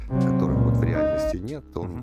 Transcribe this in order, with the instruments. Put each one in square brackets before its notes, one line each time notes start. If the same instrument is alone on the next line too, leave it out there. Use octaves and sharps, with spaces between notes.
[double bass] C3 F#3
C#2 A#2
D#4